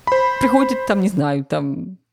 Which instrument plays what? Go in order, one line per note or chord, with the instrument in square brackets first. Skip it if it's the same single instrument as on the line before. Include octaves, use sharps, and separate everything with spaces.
[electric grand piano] C5 B5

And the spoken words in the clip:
Приходит там, не знаю, там